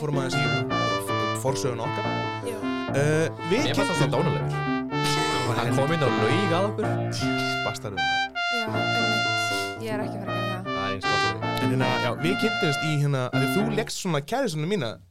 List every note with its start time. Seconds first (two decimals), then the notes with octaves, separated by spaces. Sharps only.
0.13 F2 F3
0.32 D2 D3 F5
0.45 A#2
0.51 C2 C3
0.70 A#1 A#2 D5
0.90 G2
1.08 A2 D5
1.47 G2
1.85 A2 A4
2.04 A#1 A#2
2.24 A2
2.43 G2
2.62 C2 C3 F4
2.88 A#1 A#2
3.13 A2
3.39 A2 A4
3.57 A#1 A#2
3.77 A#4
3.95 D2 D3
4.14 D2 D3 A4
4.40 D2 D3
4.53 G4
4.66 C2 C3
4.91 D2 D3 A4
5.17 D#2 D#3
5.33 G2
5.45 A2
5.56 A#2
5.67 C2 C3 G4
6.06 A2
6.17 A#2
6.29 A2
6.45 A2
6.83 A#1 A#2
7.21 C2 C3 F5
7.98 G5
8.36 F5
8.67 A2
8.74 A#1 A#2 F5
8.99 A#1 A#2
9.25 A2
9.50 G2
9.76 A2
9.90 C3
10.02 A#1 A#2
10.27 A#1 A#2 D#5
10.65 C2 C3 D5
11.04 D2 D3 G4
11.23 A2
11.42 A#1 A#2 A4
11.61 C2 C3
11.80 A#1 A#2 A#4
12.18 F5
13.33 C2 C3 F5
13.59 D2 D3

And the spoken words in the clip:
fórum aðeins í uh, uh, forsögun okkar. Já, uh, Við Mér fannst það svo dónulegur Hann kom inn og laug að okkur. Bastarðum maður. Já, einmitt. Ég er ekki að fara að gera það. Það er eins gott fyrir þig. En hérna, já, við kynntumst í hérna að því að þú leggst svona kærisunum mína.